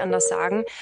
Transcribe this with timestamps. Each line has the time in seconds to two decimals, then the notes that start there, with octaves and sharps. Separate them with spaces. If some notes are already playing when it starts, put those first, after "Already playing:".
Already playing: C#5
0.10 A#4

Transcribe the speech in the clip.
anders sagen,